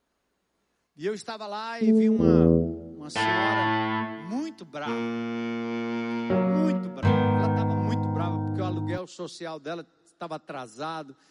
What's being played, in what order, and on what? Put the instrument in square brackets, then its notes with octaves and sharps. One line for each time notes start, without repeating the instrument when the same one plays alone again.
[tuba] A3
E2
[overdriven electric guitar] A2 A3
[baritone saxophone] A#2
[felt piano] F#3 A#3
[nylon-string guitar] G#2 D#3 B3